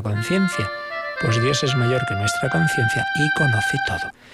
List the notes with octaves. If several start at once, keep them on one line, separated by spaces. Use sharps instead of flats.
F4
D5
E5
D5
C5
D5
F5
G5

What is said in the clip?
conciencia, pues Dios es mayor que nuestra conciencia y conoce todo.